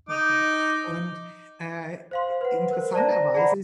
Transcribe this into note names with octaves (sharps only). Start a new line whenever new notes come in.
D#4 D6
C5 F5 C6
B4 F#5
A#4 C5
C5 D5 A5 A#5 A#6
G#4 D5 F#5 A#5 B5